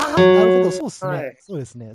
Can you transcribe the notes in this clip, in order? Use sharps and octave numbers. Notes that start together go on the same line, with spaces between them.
F#3